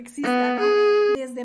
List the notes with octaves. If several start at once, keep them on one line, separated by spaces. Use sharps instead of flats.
B3
G#4